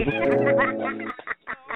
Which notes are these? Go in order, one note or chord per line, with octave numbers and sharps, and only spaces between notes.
A2
F3
C#3
B2
A2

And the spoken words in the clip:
is